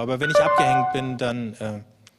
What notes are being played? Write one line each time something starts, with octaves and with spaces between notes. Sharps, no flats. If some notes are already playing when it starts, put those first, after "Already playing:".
F#6
D5
C6
F#5